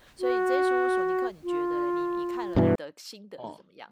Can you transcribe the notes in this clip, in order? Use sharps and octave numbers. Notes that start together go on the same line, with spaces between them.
F#4
F4
G2 B2 E3